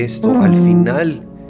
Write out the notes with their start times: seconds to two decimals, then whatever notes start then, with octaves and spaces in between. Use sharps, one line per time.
0.23 A3
0.29 C4
0.35 B3
0.40 G3
0.46 F3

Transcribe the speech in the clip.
esto al final